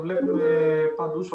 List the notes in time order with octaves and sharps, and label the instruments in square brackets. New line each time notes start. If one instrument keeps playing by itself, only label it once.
[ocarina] C5
C#4
A4
D#4
A#4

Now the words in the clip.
βλέπουμε παντού σε